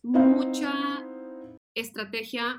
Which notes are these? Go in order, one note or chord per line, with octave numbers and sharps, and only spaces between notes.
B3 C4 D#4 E4 C5 F5